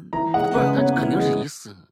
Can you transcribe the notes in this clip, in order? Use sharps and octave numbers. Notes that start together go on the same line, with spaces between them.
E3 A#5
G#3 F#5
C#3 B4
B3 C#5
E3
G#3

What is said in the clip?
不是，他肯定是是一四，